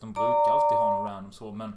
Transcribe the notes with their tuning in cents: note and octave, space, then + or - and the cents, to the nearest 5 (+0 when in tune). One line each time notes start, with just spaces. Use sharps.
D5 +0 A#5 -25 D6 +0